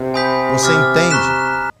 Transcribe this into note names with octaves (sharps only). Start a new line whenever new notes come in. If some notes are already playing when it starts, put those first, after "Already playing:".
Already playing: C3
G#5 B5 D#6 G6 B6
C3 D6 F6 A6
C3 A#5 C#6 F#6 B6 E7